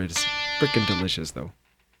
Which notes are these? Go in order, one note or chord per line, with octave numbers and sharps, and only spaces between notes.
D4